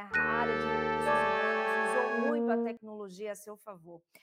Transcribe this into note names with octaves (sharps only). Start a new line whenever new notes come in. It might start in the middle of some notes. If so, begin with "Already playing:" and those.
D#2 G4 A4 F#6 A#6 D#7
A3 C#5 D5 G#5 A5 D6
A#3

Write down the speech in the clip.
A área de recursos humanos usou muito a tecnologia a seu favor.